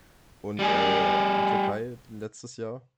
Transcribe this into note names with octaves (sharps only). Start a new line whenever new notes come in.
G3 G#4